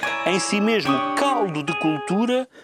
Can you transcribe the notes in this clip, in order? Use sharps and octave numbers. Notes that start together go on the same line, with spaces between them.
E4 C#5 D5 G#5 A#5
D4 G4 C#5 G5 C#6 D#6
G#4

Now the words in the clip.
em si mesmo caldo de cultura